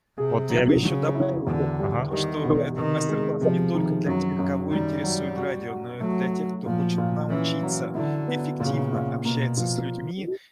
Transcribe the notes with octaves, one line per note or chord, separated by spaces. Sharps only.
C3 G#4
F#3
C#3 F#3
E4
E2 D3
G3
D#3 G3
B2
C3 D#3
G#3
C3 F3
D#3
F#2 F#3
F#2
D#3 G3
F#3
F#4
F#4
F#3 A3
F#4
A#2 F3
A#2
E3 C#4
F#3
D3 E4
B3
A#2 C#3
A#2
B2 A#3
F3